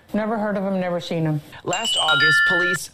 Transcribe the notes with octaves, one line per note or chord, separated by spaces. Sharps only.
F7
F#7
G7
F6
A6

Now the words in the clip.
Never heard of him, never seen him. Last August, police